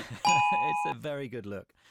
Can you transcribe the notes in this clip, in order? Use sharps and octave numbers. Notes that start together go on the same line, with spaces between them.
G#5 B5 D#7